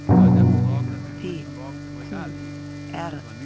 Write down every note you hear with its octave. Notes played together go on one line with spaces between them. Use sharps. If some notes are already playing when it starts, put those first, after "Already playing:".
G2 B2 F#3